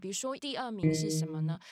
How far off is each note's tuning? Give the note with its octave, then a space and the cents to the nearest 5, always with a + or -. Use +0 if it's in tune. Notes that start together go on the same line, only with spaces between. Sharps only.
D#3 +20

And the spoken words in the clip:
比如说，第二名是什么呢？